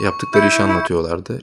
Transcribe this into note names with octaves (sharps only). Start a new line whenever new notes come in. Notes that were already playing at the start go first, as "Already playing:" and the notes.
Already playing: C#6
E4 G6 C#7
E4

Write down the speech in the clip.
Yaptıkları işi anlatıyorlardı.